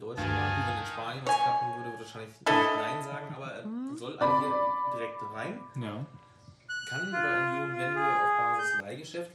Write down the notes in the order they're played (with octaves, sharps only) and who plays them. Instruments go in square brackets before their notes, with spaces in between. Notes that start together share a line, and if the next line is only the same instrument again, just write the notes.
[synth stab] D2 G2 [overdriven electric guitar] D#3 [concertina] F5 A5 [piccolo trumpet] G#5
[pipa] C#5 G#5
D4 E4 A4 D#5
[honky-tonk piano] D5 B5
[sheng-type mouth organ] F#6
F4
F4
G#4
G6